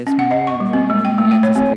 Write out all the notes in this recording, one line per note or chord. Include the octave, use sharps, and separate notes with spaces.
C#4
F#5
D#5
C#6
G3
C4
G#3
G5
A3
G5
C#5
C4